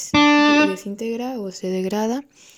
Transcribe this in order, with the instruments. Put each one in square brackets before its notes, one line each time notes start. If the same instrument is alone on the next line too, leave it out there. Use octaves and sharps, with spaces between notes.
[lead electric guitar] D4